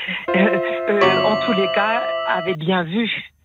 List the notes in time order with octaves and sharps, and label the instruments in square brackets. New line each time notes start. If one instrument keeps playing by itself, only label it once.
[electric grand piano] F4 C5 [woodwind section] E5
[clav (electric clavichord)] G1 F#3 C#5 [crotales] D6 B6 F#7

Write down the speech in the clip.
euh, euh, en tous les cas, avait bien vu